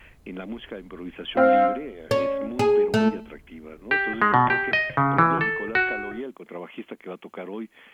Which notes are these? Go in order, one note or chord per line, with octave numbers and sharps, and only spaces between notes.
C4 F5
C#4
G#4
A3
G4
G#3
B2
G4
D#5
C#3
E3
A4
F#4